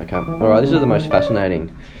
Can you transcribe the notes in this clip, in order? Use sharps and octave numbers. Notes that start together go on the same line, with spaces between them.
D6
E3
A#3
C#3
A4
D#3
D5
C#5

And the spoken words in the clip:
Okay. All right. This is the most fascinating